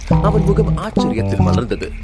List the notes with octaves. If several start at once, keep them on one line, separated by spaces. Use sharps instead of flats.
A#1 D#3 E3
G3 B3
G2
F#2 D3 F#3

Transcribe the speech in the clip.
அவன் முகம் ஆச்சரியத்தில் மலர்ந்தது.